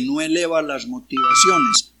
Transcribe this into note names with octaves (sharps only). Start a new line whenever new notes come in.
E6
D6
D7